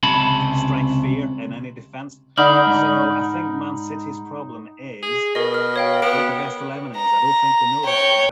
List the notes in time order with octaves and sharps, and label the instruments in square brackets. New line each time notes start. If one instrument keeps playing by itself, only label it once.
[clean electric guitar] C#2 C3 C#4 A5 B5
[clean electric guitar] D3 D5 [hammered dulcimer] D#4 [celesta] F#5 B5 F6
[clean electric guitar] G#2
[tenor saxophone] G#4
[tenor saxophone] B2 [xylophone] A#4 D#5
[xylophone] F6
C#5 F5 G5
[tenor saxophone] B3 [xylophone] D7
[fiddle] A#5
C#5 G5